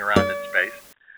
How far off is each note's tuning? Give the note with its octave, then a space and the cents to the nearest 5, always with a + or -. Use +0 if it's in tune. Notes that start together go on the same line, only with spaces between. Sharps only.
D5 -45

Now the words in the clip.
around in space.